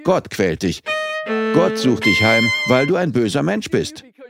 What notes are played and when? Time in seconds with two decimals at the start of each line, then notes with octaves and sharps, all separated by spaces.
0.86 D#5
1.26 A3
2.02 C6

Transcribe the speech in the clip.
Gott quält dich. Gott sucht dich heim, weil du ein böser Mensch bist.